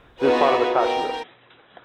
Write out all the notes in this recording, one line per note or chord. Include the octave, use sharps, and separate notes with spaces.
B3 D#4 F4 F#4 G#4 B4
A#4 G5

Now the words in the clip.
This is part of the Kasha rule.